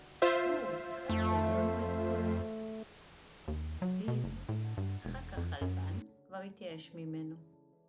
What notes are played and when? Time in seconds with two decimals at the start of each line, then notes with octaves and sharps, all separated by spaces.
0.22 F4 C5 E5
1.09 F2 A3
3.48 D#2
3.82 F#3
4.08 B2
4.24 F#1
4.49 A2
4.77 G2
5.05 E1
5.37 F2
5.61 F#2